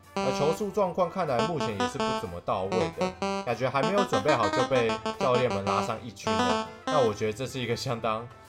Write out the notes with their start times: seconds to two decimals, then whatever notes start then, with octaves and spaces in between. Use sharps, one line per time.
0.16 G3
1.39 A3
1.59 A3
1.80 B3
1.99 A3
2.72 F#3
2.81 E3
3.01 F#3
3.22 G3
3.83 A3
3.98 B3
4.13 C4
4.28 D#4
4.43 D#4
4.53 D#4
4.59 C4
4.75 C4
4.89 A3
5.05 A3
5.20 G3
5.34 A3
5.50 G3
5.66 G3
6.27 A3
6.39 B3
6.50 A3
6.87 C4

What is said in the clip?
而球速状况看来目前也是不怎么到位的，感觉还没有准备好就被教练们拉上一军了。那我觉得这是一个相当